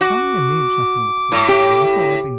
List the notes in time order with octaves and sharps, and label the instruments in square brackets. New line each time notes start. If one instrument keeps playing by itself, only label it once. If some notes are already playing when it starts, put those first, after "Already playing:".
[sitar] F#4 [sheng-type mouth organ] D6
[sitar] A2
[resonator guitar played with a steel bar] G4